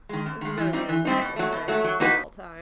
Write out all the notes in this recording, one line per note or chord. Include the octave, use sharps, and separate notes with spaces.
D#3 G#3
F#2
D#3 G#3
E3
G3 C4 D#4
E3
G3 C4 D#4
B2
F#3 A3
B2
F#3 A3
F#3
A#3 D#4 F#4 B4